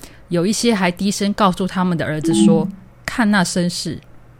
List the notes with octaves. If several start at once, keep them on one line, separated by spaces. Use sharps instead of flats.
E4
G#3
F#3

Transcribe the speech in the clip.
有一些还低声告诉他们的儿子说：“看那绅士。”